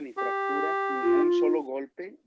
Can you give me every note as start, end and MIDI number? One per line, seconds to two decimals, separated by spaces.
0.17 1.22 67
1.03 1.54 65